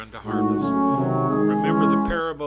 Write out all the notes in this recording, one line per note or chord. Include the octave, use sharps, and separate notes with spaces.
A2 G#3 D#4 F#4
C#3 F#3 A3 C#4
C3 D#3 F#3
D#3 G#3 D#4 G#4
E3 G#3 C#4